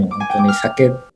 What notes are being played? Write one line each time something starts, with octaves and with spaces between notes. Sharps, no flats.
D6
G#5
G5
D6
F6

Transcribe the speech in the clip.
もう本当に酒、